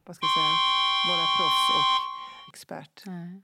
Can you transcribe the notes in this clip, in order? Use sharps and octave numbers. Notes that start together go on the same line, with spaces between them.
G5 C6 C#6